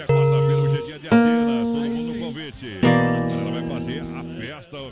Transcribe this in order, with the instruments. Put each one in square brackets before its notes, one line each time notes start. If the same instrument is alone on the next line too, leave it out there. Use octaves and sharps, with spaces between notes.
[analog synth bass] C#3 [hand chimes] A#4
[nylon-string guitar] A#3
[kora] B2 A#3 D5 [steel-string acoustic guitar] E3 [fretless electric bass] B3